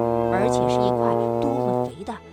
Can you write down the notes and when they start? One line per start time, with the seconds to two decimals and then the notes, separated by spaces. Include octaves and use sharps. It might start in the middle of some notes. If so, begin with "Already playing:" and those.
Already playing: A#2
0.38 B2
0.96 A#2
1.54 B2